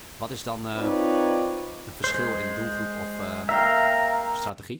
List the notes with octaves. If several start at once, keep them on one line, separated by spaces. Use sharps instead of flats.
C4 D#4 F4 B4 C#5 D5
G#3 C5
A#3 A#4 E5 F5 G5 A#5